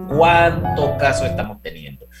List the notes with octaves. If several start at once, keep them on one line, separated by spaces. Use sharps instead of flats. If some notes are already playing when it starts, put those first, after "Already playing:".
Already playing: F#3
C2
G1
F2
C3 F#5 G#5
G1 D5 E5
G1 D5 E5
F2